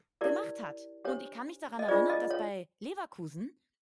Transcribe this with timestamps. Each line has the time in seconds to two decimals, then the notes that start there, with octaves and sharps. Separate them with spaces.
0.21 E4 G4 A#4 C#5 D5
1.05 D4 G4 C5 C#5
1.79 D#5
1.88 D4 F4 G#4 C5 D5
2.10 D#5
2.31 C#5